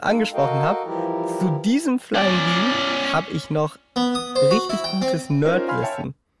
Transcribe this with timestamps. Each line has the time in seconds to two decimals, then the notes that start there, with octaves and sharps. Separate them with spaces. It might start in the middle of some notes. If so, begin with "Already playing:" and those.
0.03 G#3 A#3 D#4 A4
0.34 F#4 A4 A#4 D#5 F5 G5
0.85 E3 F3 G3 E4 G4 A#4
2.14 C#4 D5
3.96 B3
4.15 D#6
4.36 C5
4.51 F#4
4.70 E4
4.84 G5
5.02 C4
5.45 C#4 D#4 F4 A#4 C5 D5
5.68 F5 G#5 B5 C6 F6
5.82 C#5 E5 G5 A5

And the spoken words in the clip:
angesprochen habe, zu diesem Flying Bee habe ich noch richtig gutes Nerdwissen.